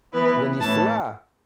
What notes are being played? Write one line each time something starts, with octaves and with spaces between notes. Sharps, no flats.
E3 B3 E4 B4
A2 E3 C#4 A5